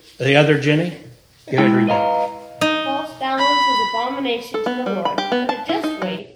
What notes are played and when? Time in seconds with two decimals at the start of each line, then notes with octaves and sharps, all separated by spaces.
1.58 G#3 E4 G5
1.87 B4 D#5 F5 A#5
2.61 D#4
3.38 B5
4.54 A4
4.66 B3
4.86 G3
5.05 B5
5.18 G4
5.32 B3
5.49 A5
5.69 E4
5.84 D#4
6.02 F#3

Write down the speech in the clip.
The other Jenny? Go ahead and read that. A false balance is abomination to the Lord, but a just weight